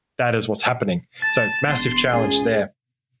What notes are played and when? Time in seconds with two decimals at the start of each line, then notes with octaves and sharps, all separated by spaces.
1.22 A5 A6
1.67 E1 C6
2.13 C#2 G#4 G#5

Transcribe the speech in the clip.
that is what's happening? So massive challenge there.